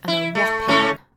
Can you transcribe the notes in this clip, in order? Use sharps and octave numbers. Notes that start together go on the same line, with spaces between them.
E4
A3
G#2 A3 C#4